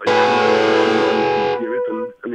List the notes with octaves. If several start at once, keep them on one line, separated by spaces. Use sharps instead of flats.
A2 F#4 G#4 B4